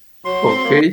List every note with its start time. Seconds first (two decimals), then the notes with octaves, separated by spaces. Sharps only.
0.25 F#3 C6
0.46 C4
0.64 A#3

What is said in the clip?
Ok.